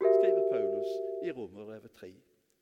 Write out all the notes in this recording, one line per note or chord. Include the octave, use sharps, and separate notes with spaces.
F#4 G4 A#4 E5